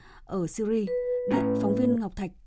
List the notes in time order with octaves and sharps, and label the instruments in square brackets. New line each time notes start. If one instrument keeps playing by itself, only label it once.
[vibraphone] B4
[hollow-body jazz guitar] A2 C#4 A#5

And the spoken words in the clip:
ở Syria. Phóng viên Ngọc Thạch